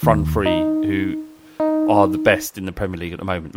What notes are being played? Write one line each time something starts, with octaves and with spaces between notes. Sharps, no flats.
D#2
D#4
D#4